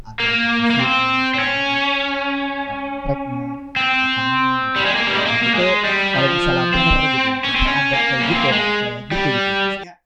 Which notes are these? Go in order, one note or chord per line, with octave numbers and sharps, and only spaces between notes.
A#3
A#3
C4
C4
C#4
C4
G3
G#3
A#3
G3
G#3
A#3
A#3
G#3
G3
F3
C4
C#4
C4
C#4
A#3
C#4
C4
A#3
G#3
G3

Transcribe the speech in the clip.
ada gimnasiumnya kolam renangnya gitu running tracknya lapangannya gitu dan itu kalau misalnya bener gitu ya bener ada kayak gitu emang kayak gitu gitu ya maksudnya